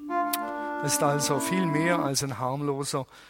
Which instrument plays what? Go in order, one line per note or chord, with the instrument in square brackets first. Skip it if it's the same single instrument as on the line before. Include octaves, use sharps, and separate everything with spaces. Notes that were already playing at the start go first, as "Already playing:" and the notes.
Already playing: [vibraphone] D4
[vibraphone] A3 [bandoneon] F4
[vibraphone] A3 [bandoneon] F4
[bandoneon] D4 [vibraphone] A#4
[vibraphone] F4
F4
C#4
A#3
A#4
[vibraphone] C#4 [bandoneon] E4
[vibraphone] G3
G3
D4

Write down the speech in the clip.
Es ist also viel mehr als ein harmloser